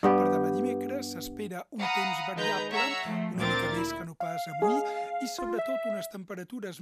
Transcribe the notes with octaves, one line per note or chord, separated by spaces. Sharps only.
G2 B3 G4
F5 F#5 A#5 B5 D#6
D#3 G#3 D#4 B4 A#5 G6
C#5 E5 F#5 A#5 E6
F3 A3
D2 A#2 C4 A#4 D6 A6
E4
F5
G#4
F4
E5